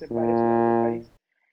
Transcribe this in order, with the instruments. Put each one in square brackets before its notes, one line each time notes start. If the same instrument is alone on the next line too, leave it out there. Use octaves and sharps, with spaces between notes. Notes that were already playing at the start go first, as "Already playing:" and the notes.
[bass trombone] A#2